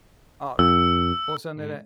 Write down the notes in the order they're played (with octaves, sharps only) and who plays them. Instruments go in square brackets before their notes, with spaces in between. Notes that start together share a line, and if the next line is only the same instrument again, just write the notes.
[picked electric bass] F2 [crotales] E6